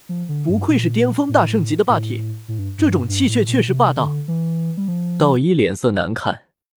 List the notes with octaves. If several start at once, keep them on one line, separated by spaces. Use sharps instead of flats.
F3
D3
G2
A#2
A2
A2
A2
G2
G2
G2
A2
A#2
C3
D3
E3
G3
F3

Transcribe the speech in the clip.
不愧是巅峰大圣级的霸体，这种气血确实霸道。道一脸色难看，